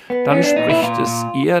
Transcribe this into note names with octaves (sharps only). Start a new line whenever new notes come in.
B3
B3 C#4
D4
A#2 D#4
E4
A#2 F4
A#2